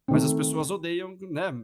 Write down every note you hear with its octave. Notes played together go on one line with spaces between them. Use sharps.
D#3 A3 C4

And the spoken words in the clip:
Mas as pessoas odeiam, né?